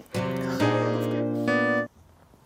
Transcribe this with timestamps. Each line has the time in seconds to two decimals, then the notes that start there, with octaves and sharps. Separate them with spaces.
0.14 E2 C3 F#3 C5
0.60 A#2 D4 D#4 G#4
1.48 B3 D5